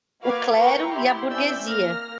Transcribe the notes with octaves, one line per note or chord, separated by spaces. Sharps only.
A#3 F#4 B4 F5 D6 G#6
A#3 B4 F5 G5 A#5 C#6
E4 G4 C6
C4 C#4 D5 E5 E6 G6
A#3 F6 A#6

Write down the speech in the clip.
o clero e a burguesia,